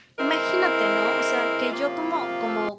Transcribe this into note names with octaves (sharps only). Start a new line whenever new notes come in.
E3 G#3 C4 E4 A#4
C3 F3 A#3 F4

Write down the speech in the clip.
imagínate, ¿no? O sea, que yo como, como,